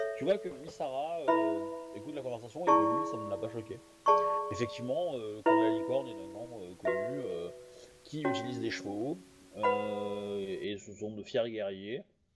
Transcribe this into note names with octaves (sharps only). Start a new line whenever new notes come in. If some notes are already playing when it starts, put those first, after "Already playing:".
Already playing: A4 C#5 E5
E4 B4 E5 B5
E4 G#4 D5 A5 C#6
G#4 D5 A5 C#6
E4 B4 E5 B5
F#4 B4 E5
C#4 F#4 C#5
B4 F#5 B5